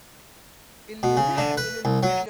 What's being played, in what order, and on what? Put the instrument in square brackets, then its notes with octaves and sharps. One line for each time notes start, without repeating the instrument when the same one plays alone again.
[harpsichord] B2
C#3
D3
B4
C2
F#3